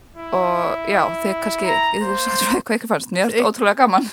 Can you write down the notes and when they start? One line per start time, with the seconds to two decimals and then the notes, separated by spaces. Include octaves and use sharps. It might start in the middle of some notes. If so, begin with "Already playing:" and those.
0.16 E4
1.66 A#5
2.02 A#3 C5